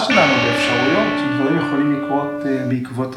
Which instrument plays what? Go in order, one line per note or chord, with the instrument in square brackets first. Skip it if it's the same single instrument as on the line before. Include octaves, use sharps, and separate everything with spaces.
[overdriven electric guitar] D4 C#5